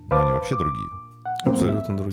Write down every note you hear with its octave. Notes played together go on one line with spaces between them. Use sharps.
B4 C5 F5 A5 D6
D6
F#5
F#2 A2 A#3 C4
E5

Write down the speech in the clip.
Но они вообще другие. Абсолютно то, другие.